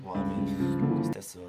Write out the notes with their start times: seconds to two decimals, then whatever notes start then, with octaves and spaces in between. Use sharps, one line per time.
0.15 C#2 G2
0.37 C#2
0.60 C#3 F3
0.81 D3 A#3
0.90 E3
0.96 F3